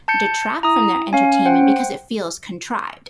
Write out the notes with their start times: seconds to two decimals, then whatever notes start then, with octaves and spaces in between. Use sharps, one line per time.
0.08 A5 G6 C#7
0.63 E4 A#5 D#6
1.13 C#4 F5 G#5
1.46 C5 F#5 G5